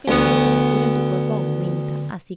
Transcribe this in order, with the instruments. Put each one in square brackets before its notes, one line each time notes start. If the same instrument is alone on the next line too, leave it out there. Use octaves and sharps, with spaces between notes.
[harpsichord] D2 B3